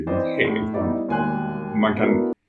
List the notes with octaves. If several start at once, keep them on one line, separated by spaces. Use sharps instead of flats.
E3 C4 C5 D5 D#5
A2
G3 B3 D#4 E4 D5
E1 D#2 G3 G#5 C6 F#6
A3 B3 D4 E4 F#4 A#4